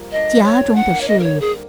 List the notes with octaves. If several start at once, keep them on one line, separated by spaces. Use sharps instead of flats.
D#5
C#5
F#5
C#5
D#5
A#4
C#5
G#4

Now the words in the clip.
家中的事